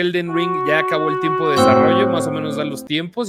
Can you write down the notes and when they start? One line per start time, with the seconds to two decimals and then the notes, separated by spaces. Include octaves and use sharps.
0.28 F#4
1.56 A2 C4 F#5 C6 E6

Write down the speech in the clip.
Elden Ring ya acabó el tiempo de desarrollo, más o menos da los tiempos,